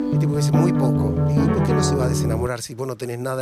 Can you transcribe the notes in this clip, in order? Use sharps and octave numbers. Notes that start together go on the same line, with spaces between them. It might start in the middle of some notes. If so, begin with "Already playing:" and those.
Already playing: B3 D4
D3
D3
D3 B3 D4
D3
E2
D3
E2 A3 C#4
F#3 A3
D3 E3 G3
D3 F#3
E2
D3
E2